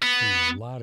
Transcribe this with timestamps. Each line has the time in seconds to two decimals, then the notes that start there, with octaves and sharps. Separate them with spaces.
0.03 B3